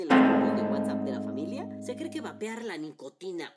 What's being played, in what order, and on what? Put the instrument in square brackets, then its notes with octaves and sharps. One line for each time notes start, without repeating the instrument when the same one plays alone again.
[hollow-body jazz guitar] G#2 A3 C4 A4 F5 A5